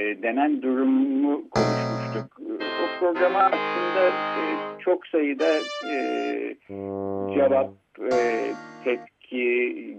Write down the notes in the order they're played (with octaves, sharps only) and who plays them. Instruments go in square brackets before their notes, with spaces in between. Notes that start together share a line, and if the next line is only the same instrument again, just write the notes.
[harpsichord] B2 F#3 A3 C4
[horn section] A2 C3 C4 C5 D#5
C3 F#3 F4
D#3 G#3 C4
[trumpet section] D5
F5
[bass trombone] G2
[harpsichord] D#3 A#3 D4 F4 C5 C#5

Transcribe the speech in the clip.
denen durumu konuşmuştuk. E, o programa aslında e, çok sayıda e, cevap e, tepki